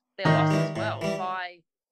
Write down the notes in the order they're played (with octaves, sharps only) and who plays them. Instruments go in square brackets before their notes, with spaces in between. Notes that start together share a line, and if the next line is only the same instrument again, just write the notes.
[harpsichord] A2 [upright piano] D#3 D#4
[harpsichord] E3 G3
A2
E3 G3